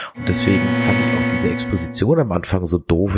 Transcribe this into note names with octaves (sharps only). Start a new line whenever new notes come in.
A#2 B3 C#4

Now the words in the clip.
Und deswegen fand ich auch diese Exposition am Anfang so doof.